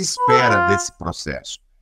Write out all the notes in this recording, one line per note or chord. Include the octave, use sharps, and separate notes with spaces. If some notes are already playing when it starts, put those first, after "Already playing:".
B4
A4
B3
F4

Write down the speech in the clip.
espera desse processo?